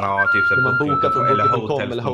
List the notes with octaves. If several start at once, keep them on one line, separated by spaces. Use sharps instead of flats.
G6
F6
E6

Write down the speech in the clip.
Ja, typ så när man bokar från booking.com eller hotels.com.